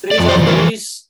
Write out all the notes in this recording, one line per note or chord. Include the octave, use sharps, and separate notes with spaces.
D5
F2
C5
E3 A#4